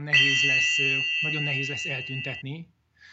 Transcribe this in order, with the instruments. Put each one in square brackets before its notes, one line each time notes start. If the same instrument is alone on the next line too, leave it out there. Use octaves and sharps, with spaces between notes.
[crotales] B6 E7 F7 G7